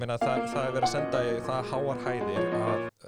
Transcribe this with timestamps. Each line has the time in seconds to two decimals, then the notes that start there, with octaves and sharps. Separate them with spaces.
0.21 A#3 F5
0.37 A#3
0.52 B2
0.68 B2
0.83 A#2 F#5
0.98 C#4 D#5
1.13 A#2 D#5
1.30 F#3
1.44 A#2
1.59 G#3
1.75 A#2
1.90 B3
2.06 F#4
2.21 G#3
2.36 F3 C#5
2.52 F3 D#5
2.67 A#2 C#5